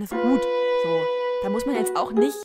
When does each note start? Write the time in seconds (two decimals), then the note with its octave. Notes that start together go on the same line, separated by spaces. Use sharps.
0.11 F4 B4
1.75 F#4
2.16 G#4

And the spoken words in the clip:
ist gut. So. Da muss man jetzt auch nicht